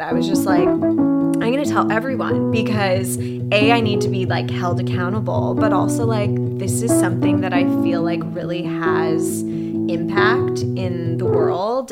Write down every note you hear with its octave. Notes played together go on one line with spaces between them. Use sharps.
E3 B3
A2 C#4
D4
E3 F#4
E4
A2
E4
E3 C#4
E3
E3
A2
E3
A2
B2 B3
B2
B2
B2
B2
B2
B2 C#4
B2
G#4
B2
B2
B2
B2
B2
B2
B2
B2 D4
B2
B2
B2
B2
B2
B2 E4
B2
D4
B2
A2 C#4
A2
E3
E3
E3
E3
A2 F#4
E3
A2
E3
A2
E3
B2 F#4
B2
B2
B2
B2
B2 A4
G#4
F#4